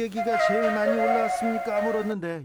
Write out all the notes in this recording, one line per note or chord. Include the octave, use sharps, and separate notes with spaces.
F5
F5
D#5
D#5
C#5
F5
F#5
F#5
F5
D#5